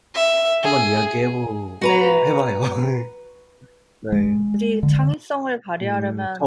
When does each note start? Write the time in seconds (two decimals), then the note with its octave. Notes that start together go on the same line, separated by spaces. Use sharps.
0.15 E5
0.63 G#4
1.81 F#4 B4 A#5
4.12 G#3
4.83 D3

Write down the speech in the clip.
네, 한번 이야기해보 네. 해봐요. 네. 우리 창의성을 발휘하려면 음, 어.